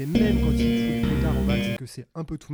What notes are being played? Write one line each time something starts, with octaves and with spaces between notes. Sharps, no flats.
C2 A#3
A#2
C2
A#2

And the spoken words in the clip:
Et même quand il fout les potards au max et que c'est un peu too